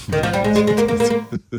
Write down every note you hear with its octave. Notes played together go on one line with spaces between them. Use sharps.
D#3
F3
G3
G#3
G#3
G#3
A#3
A#3
A#3
A#3